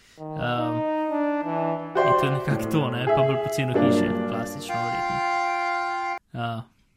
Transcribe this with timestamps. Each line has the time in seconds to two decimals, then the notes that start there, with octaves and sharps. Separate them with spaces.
0.18 D#3
0.57 D#4
1.10 D4
1.45 E3
1.95 F#4 G4 C5 D5 G5 C6
2.51 A2
3.07 G#4 E5
3.74 G2 A#2 F#3 A#3 D4
4.69 F4 F5 G5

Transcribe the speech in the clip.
Um, in to je nekako to, ne, pa bolj poceno hiše, plastično vreten. Uh,